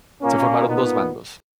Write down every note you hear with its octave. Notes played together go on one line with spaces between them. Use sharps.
A#2 A#3 C#4
B3 D#4